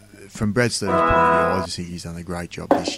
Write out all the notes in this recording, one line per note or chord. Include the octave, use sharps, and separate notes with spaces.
E3 G#3 B3 E5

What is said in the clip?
from Brad Stevens' point of view, I just think he's done a great job this